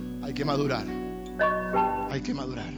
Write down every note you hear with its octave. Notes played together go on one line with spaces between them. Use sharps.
C#5 D#5 B5 C#6
G4 B4 G5 A5 B5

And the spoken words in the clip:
hay que madurar. Hay que madurar.